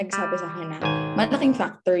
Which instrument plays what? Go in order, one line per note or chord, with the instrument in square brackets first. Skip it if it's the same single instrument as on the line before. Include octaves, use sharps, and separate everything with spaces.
[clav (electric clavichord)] G3
[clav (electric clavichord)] B1 G#2 G#5 [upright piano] D#3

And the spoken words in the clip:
nagsabi sa akin na malaking factor